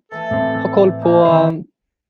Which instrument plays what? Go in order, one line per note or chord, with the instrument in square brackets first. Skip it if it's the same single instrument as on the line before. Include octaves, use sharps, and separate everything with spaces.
[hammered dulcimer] E3 A3 G#5 [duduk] A4
[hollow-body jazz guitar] A2 C4 [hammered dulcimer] D5
[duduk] A#3 [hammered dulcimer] D#4
[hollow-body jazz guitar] D#3 C5 [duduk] C4